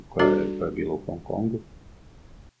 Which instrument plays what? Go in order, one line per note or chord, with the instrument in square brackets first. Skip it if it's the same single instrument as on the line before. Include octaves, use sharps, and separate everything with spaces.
[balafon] G3 D4 F#4 A4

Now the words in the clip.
koja je, koja je bila u Hong Kongu.